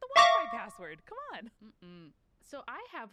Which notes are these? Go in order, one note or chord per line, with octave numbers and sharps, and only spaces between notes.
E5 F5 C#6 D6 A#6